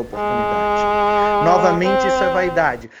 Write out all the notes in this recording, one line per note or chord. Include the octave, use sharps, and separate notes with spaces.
G#3
C4